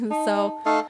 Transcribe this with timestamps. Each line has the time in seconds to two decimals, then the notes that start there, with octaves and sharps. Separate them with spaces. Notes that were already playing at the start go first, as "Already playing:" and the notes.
0.10 D#4 A5
0.66 A3 D#4 A4 F5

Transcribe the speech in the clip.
so